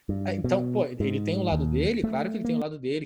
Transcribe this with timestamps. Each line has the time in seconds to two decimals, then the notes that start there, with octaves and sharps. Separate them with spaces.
0.09 G2
0.44 B2
1.00 G#2
1.52 D#2
2.04 A3
2.45 A#3